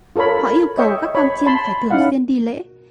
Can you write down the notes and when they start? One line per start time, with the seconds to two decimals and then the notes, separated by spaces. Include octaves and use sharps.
0.16 F4 A4 A#4 C#5 B5
0.77 C#5 D#5 E5 G5 C#6
1.15 C#5 B5
1.46 A5 B5 C6
1.90 C#4 D#4 E4 F5 F#5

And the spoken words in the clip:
Họ yêu cầu các con chiên phải thường xuyên đi lễ.